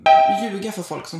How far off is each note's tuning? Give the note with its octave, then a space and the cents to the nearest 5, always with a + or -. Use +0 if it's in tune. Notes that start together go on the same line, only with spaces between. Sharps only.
E5 -45 G5 +0